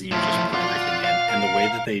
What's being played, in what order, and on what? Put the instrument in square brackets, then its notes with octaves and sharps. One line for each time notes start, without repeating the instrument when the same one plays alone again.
[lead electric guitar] A2 F3 [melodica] A3 F4
[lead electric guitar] F4 [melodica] D5 F#5
[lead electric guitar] F5
[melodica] A#4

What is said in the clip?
and you just put everything in. And the way that they